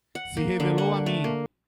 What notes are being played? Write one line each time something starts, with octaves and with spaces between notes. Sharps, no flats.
F#5
A#3
D3
F#5
A3
A#3